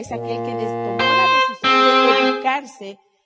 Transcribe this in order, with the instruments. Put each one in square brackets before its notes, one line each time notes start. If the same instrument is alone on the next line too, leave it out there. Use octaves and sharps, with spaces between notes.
[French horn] A#2
[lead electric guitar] C5
[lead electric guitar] C4 [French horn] G#4